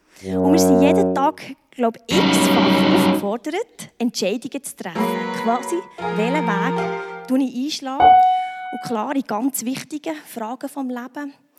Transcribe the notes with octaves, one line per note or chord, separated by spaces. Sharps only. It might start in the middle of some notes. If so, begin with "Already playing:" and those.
F#2
F#3 G3 C#4 D#4
F#3 G#3 A#3 B4
F3 F4 G#4 A#4
G4 F5
F#5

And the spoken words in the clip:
Und wir sind jeden Tag, glaube ich, x-fach aufgefordert, Entscheidungen zu treffen. Quasi, welchen Weg ich einschlage. Und klar, in ganz wichtigen Fragen vom Leben,